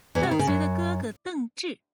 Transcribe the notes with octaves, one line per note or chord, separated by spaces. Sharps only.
E2
C3
D#3
C#3
F#2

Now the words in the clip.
邓绥的哥哥邓志。